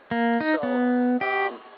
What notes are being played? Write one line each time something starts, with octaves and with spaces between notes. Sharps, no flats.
A#3
D#4
B3
G4